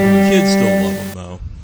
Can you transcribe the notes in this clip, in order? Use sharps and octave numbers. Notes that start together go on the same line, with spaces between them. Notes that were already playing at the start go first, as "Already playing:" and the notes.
Already playing: G3 G4